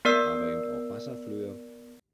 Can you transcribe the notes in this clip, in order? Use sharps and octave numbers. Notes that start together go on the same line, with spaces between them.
B3 A#4 D5 E6 C7